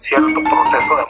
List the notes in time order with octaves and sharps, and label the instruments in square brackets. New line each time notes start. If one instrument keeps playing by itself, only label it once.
[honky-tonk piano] D#4
C#7
A5
A#5
C7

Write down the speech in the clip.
cierto proceso de